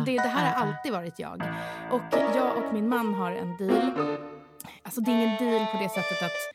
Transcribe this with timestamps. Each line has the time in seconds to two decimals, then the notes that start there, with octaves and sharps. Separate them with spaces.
0.18 D#5 F#5 B5 F#6 A#6
1.40 A1
2.12 C#4 D4 E4 A#4 D5 D#5
2.92 A#4
3.69 A#3 C4 F4 F#4
3.96 D3 A4 D#6
5.05 A3
5.46 A3
5.95 D5